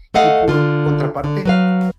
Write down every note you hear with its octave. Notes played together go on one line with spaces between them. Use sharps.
A3 A4 D#5 F5 F#5
D3 F4
D3
F#3 B4 F5